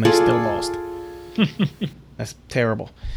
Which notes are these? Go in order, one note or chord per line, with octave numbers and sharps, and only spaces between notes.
F4 G#4 A4 D5